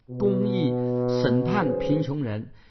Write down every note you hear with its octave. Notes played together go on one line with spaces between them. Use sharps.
B2
G#1 C#3 F#3 G#4 B4 C5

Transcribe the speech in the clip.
公义审判贫穷人，